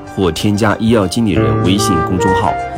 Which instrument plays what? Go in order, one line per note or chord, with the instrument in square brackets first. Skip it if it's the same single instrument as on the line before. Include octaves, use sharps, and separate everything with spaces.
[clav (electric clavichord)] A2 [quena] G4
[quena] G4
A#4
F5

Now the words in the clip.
或添加医药经理人微信公众号